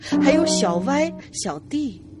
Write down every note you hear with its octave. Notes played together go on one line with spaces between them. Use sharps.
F#3 D4
D#4
F#3 D#4
F#3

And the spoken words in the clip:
还有小歪、小弟，